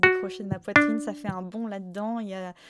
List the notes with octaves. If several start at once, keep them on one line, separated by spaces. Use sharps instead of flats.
F#4
D4